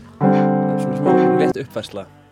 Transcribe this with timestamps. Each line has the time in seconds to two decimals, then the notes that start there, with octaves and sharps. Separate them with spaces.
0.21 D3 G3 C4
1.05 D#3 F#3 C4 F#4